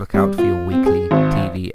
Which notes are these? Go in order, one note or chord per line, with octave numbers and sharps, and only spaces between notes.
G3
F4
C4
G#4
G#1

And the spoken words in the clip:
look out for your weekly TV